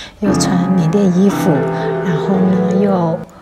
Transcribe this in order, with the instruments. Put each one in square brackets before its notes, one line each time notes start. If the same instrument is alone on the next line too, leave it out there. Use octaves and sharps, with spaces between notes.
[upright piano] F1 F2 C#3 F3 G#3 [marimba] C4 D4
[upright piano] C#2 C3 E3 [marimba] D4 E4
[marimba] G4 A4
G4 A4
F#4 G#4
G4 A4
G#4 A#4
A4
[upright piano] B1 A2 E3 [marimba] G#4 A#4
[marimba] A4 B4
A4 B4
A#4 C5